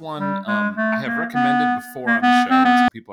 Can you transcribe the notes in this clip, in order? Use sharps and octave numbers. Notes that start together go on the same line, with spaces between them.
G3
G#3
A3
A#3
B3
A#3
B3
C4
B3